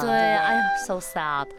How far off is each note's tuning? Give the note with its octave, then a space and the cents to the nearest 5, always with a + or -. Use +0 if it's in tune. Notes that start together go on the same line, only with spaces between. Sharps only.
G5 +25